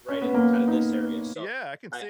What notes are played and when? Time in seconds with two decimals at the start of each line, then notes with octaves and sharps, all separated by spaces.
0.08 C#4
0.21 B3
0.34 A#3
0.68 D#4